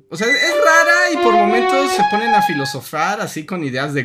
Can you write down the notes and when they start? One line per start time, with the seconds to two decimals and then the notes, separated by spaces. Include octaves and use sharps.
0.23 B6
0.53 D5
1.16 F4
1.48 F#4
1.99 G#5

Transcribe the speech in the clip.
O sea, es rara y por momentos se ponen a filosofar así con ideas de